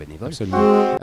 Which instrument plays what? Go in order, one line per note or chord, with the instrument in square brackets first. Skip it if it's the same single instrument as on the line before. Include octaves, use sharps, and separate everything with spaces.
[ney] G#3 [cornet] C4 [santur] F#4